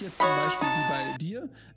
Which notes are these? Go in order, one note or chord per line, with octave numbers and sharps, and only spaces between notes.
F#4 C#5 D#5 B5
D#4 A5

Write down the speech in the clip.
jetzt zum Beispiel wie bei dir